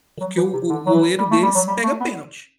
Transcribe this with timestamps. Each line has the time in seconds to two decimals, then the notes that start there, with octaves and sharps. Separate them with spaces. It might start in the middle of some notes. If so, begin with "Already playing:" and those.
0.20 F#3
0.37 E3
0.53 C3
0.69 D3
0.86 F#3
0.94 E3
1.18 G3
1.31 A3
1.42 G3
1.55 F#3
1.67 G3
1.83 A3
2.00 B3